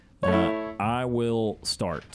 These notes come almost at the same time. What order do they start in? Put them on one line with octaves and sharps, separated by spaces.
C#5 A3 E4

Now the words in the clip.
uh, I will start.